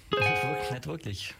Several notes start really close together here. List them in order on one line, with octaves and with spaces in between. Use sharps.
G#4 C5 G#5 F#5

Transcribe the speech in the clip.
nicht wirklich.